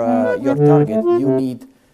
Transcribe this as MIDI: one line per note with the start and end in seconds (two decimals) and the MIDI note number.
0.04 0.22 59
0.22 0.34 71
0.42 0.52 61
0.53 0.83 50
0.88 0.99 57
1.03 1.17 65
1.18 1.38 48